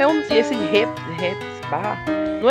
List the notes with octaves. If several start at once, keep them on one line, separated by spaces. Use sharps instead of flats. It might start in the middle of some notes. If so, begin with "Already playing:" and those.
Already playing: F4
G#4
D4 G#4
B3
D#4
B2
B2
G#4
B3
B2
F4
G3 D#4